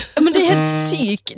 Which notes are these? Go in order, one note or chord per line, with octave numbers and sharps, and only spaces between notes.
D#3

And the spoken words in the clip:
Men det er helt sykt!